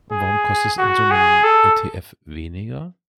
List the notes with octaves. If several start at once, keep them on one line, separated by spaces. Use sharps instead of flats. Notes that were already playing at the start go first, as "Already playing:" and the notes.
G#4
F#4
G#4
A4